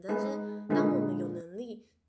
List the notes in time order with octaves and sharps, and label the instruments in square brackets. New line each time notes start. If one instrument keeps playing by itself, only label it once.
[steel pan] G#3 D#4 G#4 B4
[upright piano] A#2 D3 [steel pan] G#3 D#4 G#4 B4